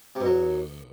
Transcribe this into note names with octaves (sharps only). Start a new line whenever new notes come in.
C3
B2
F#3